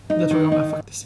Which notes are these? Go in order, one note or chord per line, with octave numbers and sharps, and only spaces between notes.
D#4
D#3
D#4